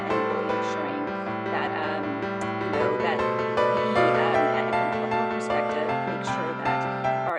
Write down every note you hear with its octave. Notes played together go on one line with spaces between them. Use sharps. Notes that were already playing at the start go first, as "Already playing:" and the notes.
Already playing: A2 G3 D5 F5
A2 A4 C5
G3
A2 B4
G3
A2
G3
A2
G3
A2
G3
A2
G3
A2
G3
A4
B2 B4
A3
B2 A4 C5
A3
B2 B4 D5
A3
B2 D5 F5
A3
B2 E5 G5
A3
B2 F5 A5
A3
B2 F5 A5
A3
B2 D5 F5
A3
C3 F5 A5
G3
C3 G5 B5
G3
C3 F5 A5
G3
C3 E5 G5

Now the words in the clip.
and really ensuring that um, you know that we um, from public health perspective make sure that our